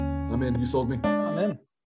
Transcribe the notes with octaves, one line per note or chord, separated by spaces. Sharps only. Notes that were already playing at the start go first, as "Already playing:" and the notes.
Already playing: D#2 D3 A#3 C#4
G#3 D4